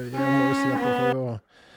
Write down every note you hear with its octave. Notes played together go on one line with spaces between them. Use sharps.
C#4
B3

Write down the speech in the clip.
jeg må jo si at det får jo